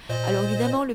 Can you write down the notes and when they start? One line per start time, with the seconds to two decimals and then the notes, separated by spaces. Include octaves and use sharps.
0.09 A#2 C5 D#5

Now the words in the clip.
Alors évidemment, le